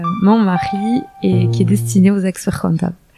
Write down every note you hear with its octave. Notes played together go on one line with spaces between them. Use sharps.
D6
G5
A#2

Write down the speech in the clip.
mon mari et qui est destinée aux experts comptables.